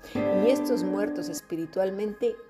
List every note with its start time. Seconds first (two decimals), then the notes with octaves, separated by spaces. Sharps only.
0.15 B3 D4 G4 A4 C5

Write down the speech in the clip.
Y estos muertos espiritualmente,